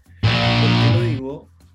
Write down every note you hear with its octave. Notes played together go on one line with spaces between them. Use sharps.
A#2 D4